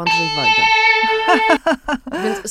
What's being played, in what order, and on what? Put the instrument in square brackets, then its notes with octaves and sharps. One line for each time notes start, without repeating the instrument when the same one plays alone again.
[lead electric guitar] A4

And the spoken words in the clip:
Andrzej Wajda. Więc